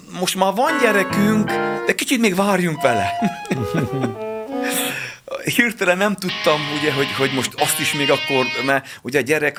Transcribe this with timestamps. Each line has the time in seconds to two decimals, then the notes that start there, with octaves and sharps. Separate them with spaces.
0.69 C4 A4 B4 C#5
1.10 B1 E3 A3
1.48 D3 G#3 F4 A#4 G5
2.76 F5 B5
3.22 G#5
3.56 G#4 B4
3.89 G4
4.17 A3
4.49 B3 C#4
6.30 G#3 F#4
7.59 D#3
7.93 D#4
8.14 D#4